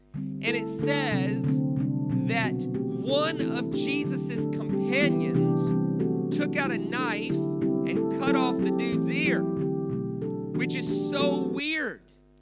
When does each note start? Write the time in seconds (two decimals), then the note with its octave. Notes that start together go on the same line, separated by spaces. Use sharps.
0.14 D3 G3 C4
0.47 A3 E4 A4
0.79 D3 A3 D4 A4
1.11 C3 F#3 C4
1.44 D3 A3 C4
1.77 C3 G3 D4
2.10 B2 F#3 C4
2.42 F#3 B3 F#4
2.74 A3 C4 G4
3.07 D3 A3 D4 A4
3.39 E3 A3 C4 E4 A4
3.72 A3 D4 G4
4.04 D3 F#3 C4
4.36 D3 A3 D4 A4
4.69 G3 C4 G4
5.01 E3 B3 E4 G4
5.35 C3 E3 A3 D4 G4
5.67 E3 G3 C4
5.99 F#3 A3 C4 F#4 A4
6.31 F#3 A3 D4 F#4
6.64 F#3 A3 E4 G4
6.97 A3 D4 A4
7.29 D3 F#3 B3 E4 G4
7.61 G3 C4 E4 G4
7.94 A3 E4 A4
8.27 F#3 C4 E4 A4
8.59 F#3 C4 G4
8.92 E3 A3 C4
9.25 F#3 A3 E4 G4
9.57 D3 F#3 C4 G4
9.90 B2 F#3 A3
10.22 F#3 A3 D4 A4
10.54 E3 G3 B3 D4 F#4
10.87 A3 D4 G4
11.19 F#3 A3 C4 F#4 A4